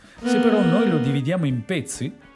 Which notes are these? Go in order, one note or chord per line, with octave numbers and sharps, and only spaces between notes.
A#3 B3